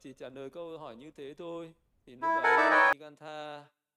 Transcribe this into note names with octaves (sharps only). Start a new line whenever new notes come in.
E4
A4 A#4 F#5 G#5
D#4 D5 E5
B4 C#5 D#5 G5 G#5